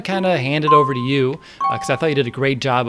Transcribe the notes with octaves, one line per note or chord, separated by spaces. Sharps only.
F4
C6
G5 C#6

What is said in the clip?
kind of hand it over to you because uh, I thought you did a great job